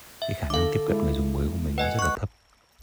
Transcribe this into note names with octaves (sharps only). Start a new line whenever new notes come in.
E5
D3 A4 F5 D6
G#3 E4
B4 D#5 F#5 G#5
C#6 F#6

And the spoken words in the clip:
cái khả năng tiếp cận người dùng mới của mình nó rất là thấp.